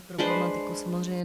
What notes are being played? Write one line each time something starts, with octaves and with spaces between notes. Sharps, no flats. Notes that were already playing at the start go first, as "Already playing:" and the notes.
G#3 D4 B4 C5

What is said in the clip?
problematiku samozřejmě